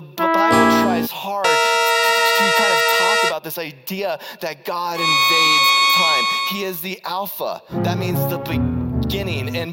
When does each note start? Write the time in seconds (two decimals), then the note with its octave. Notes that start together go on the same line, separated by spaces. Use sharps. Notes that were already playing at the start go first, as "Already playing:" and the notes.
0.20 E4
0.51 A#1 G4 G#5
1.44 A#4 E5 A#5
4.98 C#6 D#6
7.70 A2 C3 F3 G#3
8.08 C#3 C#4
8.47 A#1 E2 B2
8.90 D2 B2
9.19 G#2 B2